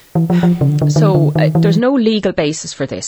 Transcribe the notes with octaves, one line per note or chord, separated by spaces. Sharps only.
E3
F3
F3
C#3
D3
D3
D#3
D3
D#3
E3